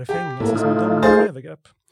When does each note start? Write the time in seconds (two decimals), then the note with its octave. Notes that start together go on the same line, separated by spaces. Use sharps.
0.09 G4 G5
0.40 A2 A3 A#3
0.56 A3 D#4 F4
1.03 G#4 C5 A6